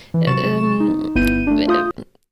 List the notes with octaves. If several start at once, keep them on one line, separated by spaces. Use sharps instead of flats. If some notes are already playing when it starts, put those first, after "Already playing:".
E3
C3 F#3 C#6 A6 E7
D#4
G1 B3 E4 G6 D#7
A3 D4
A3 F4 D#6 G6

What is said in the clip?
äh, ähm, äh,